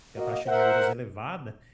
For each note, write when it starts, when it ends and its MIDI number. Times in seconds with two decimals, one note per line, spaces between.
0.16 0.38 58
0.16 0.38 66
0.16 0.38 75
0.46 0.91 70
0.46 0.91 72
0.46 0.91 76
0.46 0.91 78